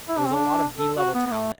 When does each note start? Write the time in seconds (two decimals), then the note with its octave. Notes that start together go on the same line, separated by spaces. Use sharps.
0.09 E4
0.17 D4
0.26 C4
0.34 D4
0.78 A4
0.97 F#4
1.15 B3
1.26 B3
1.32 A3